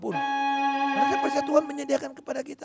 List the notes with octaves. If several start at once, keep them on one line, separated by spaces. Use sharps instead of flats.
C#4 G#5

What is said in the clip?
pun. Karena saya percaya Tuhan menyediakan kepada kita